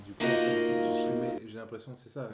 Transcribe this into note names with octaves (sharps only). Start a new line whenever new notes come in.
A#3 D#4 F4 F#4 A#4 D#5